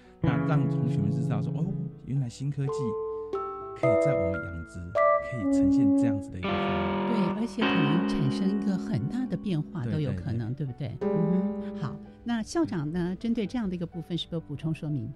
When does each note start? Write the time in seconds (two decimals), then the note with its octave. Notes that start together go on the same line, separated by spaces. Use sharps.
0.24 C#3 E3
2.68 A4 C6
3.33 G4 E6
3.83 E4 B4 D5 E5 D#6 C7
4.34 F6
4.95 D5 E5 D6 B6
5.42 C#4
6.44 G3 F4
7.61 G#3 C#4 F#4 A#4 C5
11.01 G3 G#3